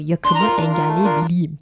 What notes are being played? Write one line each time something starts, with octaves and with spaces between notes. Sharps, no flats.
D4 C6
A#5
F4 A#4
D4
F4 A#4
A3
D4 F4 A#4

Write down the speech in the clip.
yakımı engelleyebileyim